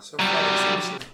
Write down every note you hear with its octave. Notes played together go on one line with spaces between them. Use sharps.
F#3 G3